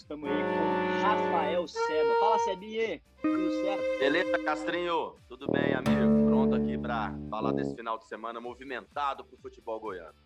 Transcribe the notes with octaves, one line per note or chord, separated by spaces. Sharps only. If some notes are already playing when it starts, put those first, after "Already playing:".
G#2 F#3 D4
A#4
D#4 C5
D#1
D2 A3
C#2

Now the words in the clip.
Estamos aí com Rafael Seba. Fala Sebinha, tudo certo? Beleza, Castrinho? Tudo bem, amigo? Pronto aqui para falar desse final de semana movimentado para o futebol goiano.